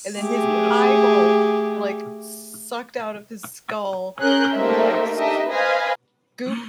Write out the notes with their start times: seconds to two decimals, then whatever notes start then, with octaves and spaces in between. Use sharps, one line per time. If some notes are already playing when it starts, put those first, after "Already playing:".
0.17 A3 G4 G#4
4.20 C#4 G#4 A#4 F#6 G6
4.55 A3 A#3 D#4 G4 C5 E5
5.16 D4 D#4 G4 D#5 E5
5.48 B4 C5 D#5 F5 G#5 B5